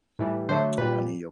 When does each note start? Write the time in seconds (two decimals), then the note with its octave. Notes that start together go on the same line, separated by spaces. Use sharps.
0.19 A2 E3 G3
0.49 D3 F#3 A3 C5
0.78 A#2 G3 B4